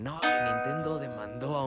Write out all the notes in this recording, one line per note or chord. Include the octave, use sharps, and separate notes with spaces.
B3 D#4 D#6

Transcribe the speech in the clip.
no, que Nintendo demandó a